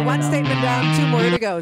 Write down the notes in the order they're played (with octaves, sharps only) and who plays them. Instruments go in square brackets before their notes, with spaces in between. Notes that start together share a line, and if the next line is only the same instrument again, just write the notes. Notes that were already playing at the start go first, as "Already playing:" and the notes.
Already playing: [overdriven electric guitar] D3
C3
D#3
F3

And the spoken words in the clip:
Uh, one know. statement down, two more to go.